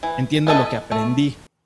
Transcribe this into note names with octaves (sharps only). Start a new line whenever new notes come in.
E3
B3 E4 A4 D#5
A3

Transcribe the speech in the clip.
entiendo lo que aprendí